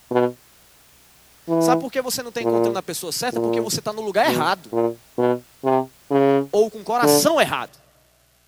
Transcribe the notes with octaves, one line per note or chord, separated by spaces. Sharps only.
B2
E3
A#2
A#2
B2
A#2
B2
C3
C#3
D3